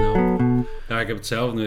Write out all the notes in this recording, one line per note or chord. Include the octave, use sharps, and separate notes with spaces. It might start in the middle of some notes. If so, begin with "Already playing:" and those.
Already playing: A4
F#3 B3
B2